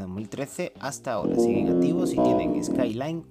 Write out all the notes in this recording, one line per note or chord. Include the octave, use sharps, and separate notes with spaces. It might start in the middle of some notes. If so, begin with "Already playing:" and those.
F1
A#2
G#1
F2
D1
B1
A#1
D#1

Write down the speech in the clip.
2013 hasta ahora. Siguen activos y tienen Skyline